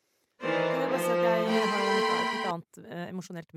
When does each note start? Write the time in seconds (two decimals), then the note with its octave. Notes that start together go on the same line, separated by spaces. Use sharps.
0.41 D#3 E3 C5 D5
0.88 F3 C5
1.45 A3 A#3 G5 B5 C6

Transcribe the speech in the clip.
Kan jeg bare si at jeg har jo en litt, et litt annet eh, emosjonelt